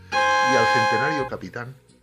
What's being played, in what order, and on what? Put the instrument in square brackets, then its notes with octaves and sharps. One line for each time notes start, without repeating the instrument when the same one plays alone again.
[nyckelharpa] C5 G#5